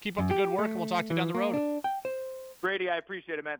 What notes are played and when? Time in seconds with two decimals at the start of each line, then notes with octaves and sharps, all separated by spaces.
0.18 F#2
0.31 G4
0.58 A3
1.10 E3
1.35 A#3
1.54 D4
1.84 G5
2.05 C5